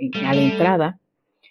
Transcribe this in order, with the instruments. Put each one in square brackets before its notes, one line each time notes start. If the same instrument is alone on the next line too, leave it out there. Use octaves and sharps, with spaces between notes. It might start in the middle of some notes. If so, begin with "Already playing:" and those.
[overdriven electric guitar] G3 [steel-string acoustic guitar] A3
[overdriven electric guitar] F#3
[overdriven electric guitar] G3 [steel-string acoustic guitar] A3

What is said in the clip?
a la entrada